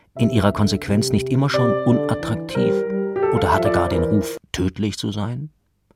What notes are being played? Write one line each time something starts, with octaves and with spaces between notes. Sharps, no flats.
C3 E5
D3
C3
C3 D5
D3
E3
C5
G3 A#4
G3
G4
A4
F5
E5
F3
D5
C5
E3 A#4